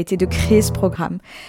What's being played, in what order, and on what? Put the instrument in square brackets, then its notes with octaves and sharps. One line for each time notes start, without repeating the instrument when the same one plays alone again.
[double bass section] E2 A#2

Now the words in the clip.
été de créer ce programme.